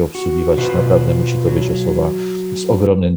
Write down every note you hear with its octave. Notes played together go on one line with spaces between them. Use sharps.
F#4
B2 F4 B4 C5
F#3